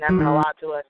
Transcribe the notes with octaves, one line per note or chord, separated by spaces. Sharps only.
F#3
D#3